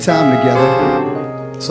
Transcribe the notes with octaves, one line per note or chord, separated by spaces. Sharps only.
G#4 E5 F5
G4 C5 A5
D3 F#3 C4